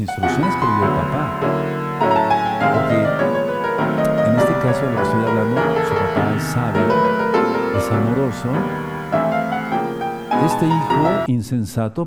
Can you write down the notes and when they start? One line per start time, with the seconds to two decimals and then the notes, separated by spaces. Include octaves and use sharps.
0.08 F#5
0.23 E2 C3 F3 F#5
0.43 B5
0.62 C6
0.82 D2 D3 F#3 B3
1.42 D3 F#3 A#3 C#4 E4
2.01 A2 F#3 A3 C#4 E4 A#5
2.11 A#5
2.16 A5
2.30 G#5
2.45 G5
2.60 C3 D#3 G#3 C4 F5
2.74 E5
2.90 D#5
3.05 D5
3.19 A#2 F3 G#3 B3 C#5
3.34 C#5
3.48 B4
3.64 A#4
3.78 D#2 D#3 F#3 A3 C4 A#4
3.98 D#5
4.18 D#5
4.37 C2 B2 G3 D5
4.68 C#5
4.97 A2 E3 G3 B4
5.27 A#4
5.56 D#2 C#3 E3 A#4
5.76 A4
5.91 A#4
5.96 A4
6.16 E2 C3 D#3
6.75 A#2 F#3 A3 A#4
6.90 B4
7.04 B4
7.19 A#4
7.34 A#2 G3 C4 F4 A4
7.54 A#4
7.74 D5
7.93 C#2 B2 F#3
8.53 D#2 D#3 G3 B3
9.12 G2 E3 A3 C4 E5
9.32 F5
9.52 F#5
9.72 C#3 F3 A#3 G5
10.01 G5
10.31 B2 G#3 B3 D#4 G#5
10.51 A5
10.70 A#5
10.90 F2 C3 F3 A#5
11.05 E5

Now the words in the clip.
instrucciones que le dio el papá. Porque en este caso de lo que estoy hablando, su papá es sabio, es amoroso. Este hijo insensato